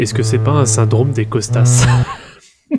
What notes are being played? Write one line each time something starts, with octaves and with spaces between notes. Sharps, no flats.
A2
B2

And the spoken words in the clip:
Est-ce que c'est pas un syndrome des Costas?